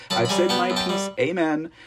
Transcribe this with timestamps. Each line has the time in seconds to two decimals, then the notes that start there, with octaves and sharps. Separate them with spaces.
0.10 F#2 A5 B5
0.25 B5
0.29 G3 G#5 A#5
0.49 B3 G5 A5
0.70 F#2
0.76 G5 A5
0.89 G3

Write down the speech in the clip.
I've said my piece. Amen.